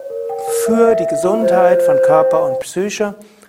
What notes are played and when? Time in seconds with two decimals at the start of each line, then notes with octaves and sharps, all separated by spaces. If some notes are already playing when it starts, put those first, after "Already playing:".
Already playing: C#5
0.10 A#4
0.29 G5
0.47 A#4
0.66 E5
0.86 E5
1.05 E5
1.23 F4
1.41 C5
1.60 C5
1.80 C5
1.99 C5
2.17 G5
2.36 G5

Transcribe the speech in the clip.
für die Gesundheit von Körper und Psyche